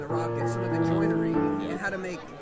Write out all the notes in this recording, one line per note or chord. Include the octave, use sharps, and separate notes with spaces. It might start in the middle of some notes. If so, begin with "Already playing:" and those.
Already playing: A4
A#2
A#2
E3
A3
G2 A4